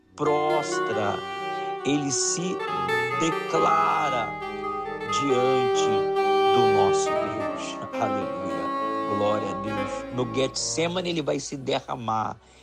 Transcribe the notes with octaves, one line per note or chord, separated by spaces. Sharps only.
F#2
F4
D#3 F#3 F4
F#4
F#2 G4
D#3 F#3
F#2 F#4
F#4
D#3 F#3
G4
A4
F#2 G#4
A4
D#3 F#3 G#4
G4
G#2 G#4
D#3 G3
G#2 G4
G#4
D#3 G3 A4
A4
G#4
G#2 G4
D#3 G3
G#2 G4
D#3 G3
A2 D#4
E4
D#4
D4
E3 G3 C#4
A2 C4
C#4
E3 G3
C#4
A2
E3 G3
A2 C#4
C4
C#4
E3 G3
A#2
F#3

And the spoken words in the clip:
prostra, ele se declara diante do nosso Deus. Aleluia. Glória a Deus. No Getsemane ele vai se derramar,